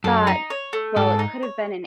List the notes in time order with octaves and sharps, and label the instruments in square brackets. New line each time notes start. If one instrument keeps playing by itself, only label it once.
[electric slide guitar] F#2 [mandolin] A4
[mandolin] D#4
C#5
A3
[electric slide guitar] G#2 [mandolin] A4
[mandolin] D#4
C#5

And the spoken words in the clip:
thought, well, it could have been an